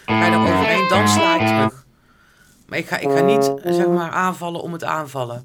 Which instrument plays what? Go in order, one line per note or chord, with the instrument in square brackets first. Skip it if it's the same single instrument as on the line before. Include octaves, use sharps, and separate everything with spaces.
[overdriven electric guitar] A2
F#2
A3
C5
G#2
E4
A2
[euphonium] C#3
F3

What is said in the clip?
ga je daar overheen, dan sla ik terug. Maar ik ga, ik ga niet, zeg maar, aanvallen om het aanvallen.